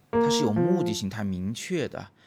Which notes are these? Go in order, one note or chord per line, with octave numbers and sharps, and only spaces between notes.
A#3
F3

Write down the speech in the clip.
它是有目的性太明确的，